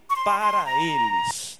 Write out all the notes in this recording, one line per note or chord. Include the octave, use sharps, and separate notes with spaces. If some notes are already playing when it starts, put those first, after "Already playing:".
C#6
C6
C6
A#5